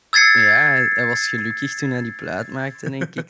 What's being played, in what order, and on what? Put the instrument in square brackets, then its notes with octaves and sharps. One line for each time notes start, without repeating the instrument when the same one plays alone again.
[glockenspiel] E6 G#6 A6 C7 C#7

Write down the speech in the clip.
Ja, hij, hij, was gelukkig toen hij die plaat maakte, denk ik.